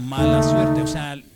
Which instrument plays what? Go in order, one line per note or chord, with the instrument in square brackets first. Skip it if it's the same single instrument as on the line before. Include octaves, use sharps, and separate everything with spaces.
[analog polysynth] D#2 [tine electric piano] C#3 [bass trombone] A3 [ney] D#4